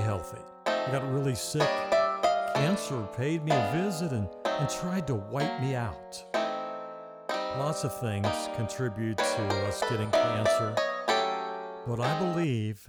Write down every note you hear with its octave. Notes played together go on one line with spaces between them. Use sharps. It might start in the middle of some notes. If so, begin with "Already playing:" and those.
Already playing: F#3 C4
F3 A3 C4 D#4
G3 A#3 D4 C#5 D#5
D5 E5
D#5 F5
E3 A3 D4
G#3 B3 D4 F5
F#3 A3 C4 D#4
F#3 A#3
E3 A3 C4 D#4
G3 C4 D#4
G3 A#3 D#4
D#3 G3 A#3 B4 C#5
A#4 C5
A4 B4
F#3 B3 D#4 D5 E5
D5 E5
C#5 D#5
F#3 A3 C#4 G4 A4
D#3 G#3 C4 D#4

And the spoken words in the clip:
healthy. I got really sick. Cancer paid me a visit and, and tried to wipe me out. Lots of things contribute to us getting cancer, but I believe,